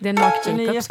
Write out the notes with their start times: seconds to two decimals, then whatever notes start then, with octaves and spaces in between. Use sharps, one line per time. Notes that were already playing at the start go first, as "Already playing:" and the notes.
0.17 A4
0.20 F5
0.22 G#5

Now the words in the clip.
Det är en Marc Den är Jacobs.